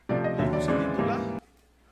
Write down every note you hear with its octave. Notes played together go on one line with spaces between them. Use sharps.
C3 F3 A3 D5
D#5
D#2 D3 F#3 E5
D5
C#3 E3 G#3 C4 D5
G#2 E3 G3 A#3